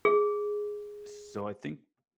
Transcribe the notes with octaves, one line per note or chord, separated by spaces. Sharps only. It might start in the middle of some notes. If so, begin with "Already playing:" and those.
G#4